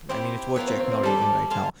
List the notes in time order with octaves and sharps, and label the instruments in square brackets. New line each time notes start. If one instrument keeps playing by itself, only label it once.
[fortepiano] C4 [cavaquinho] E4 G4 C5
[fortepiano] B3 [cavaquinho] F4 A#4 C#5 E5
[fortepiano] C4
C4
C4
[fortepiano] G3 [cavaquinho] E4 A4 D5
[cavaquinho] A4 C5 F5 G#5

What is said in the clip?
I mean, it's worth checking out even right now.